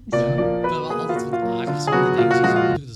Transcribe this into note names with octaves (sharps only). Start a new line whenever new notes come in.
A#2 D5
F3 A#3 D5
B2 B4
A#3 G#4
F4
A#2 F#4
F4
F#3 A#3
D3 F4
G#4
F#3 B3 F#4
A#2 F4
F#4
F3 G#3 F#4
F4